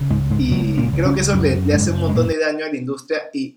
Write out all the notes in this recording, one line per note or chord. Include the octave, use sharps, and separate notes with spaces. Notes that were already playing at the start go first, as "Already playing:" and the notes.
Already playing: C#3
C#2 G#2 G#3
G#2 G#3
C#2 F#3
A#2 A#3
C#2
C#3 C#4
F#2 F#3
F#1 G#2 G#3
G#3
A#2 A#3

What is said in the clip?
Y creo que eso le, le, hace un montón de daño a la industria, y